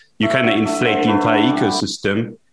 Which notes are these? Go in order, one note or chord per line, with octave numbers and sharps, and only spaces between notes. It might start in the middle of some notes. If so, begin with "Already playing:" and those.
A3 E5
D3 E5
A3 E5
D3 C5
A3 B4
D3
G3 G4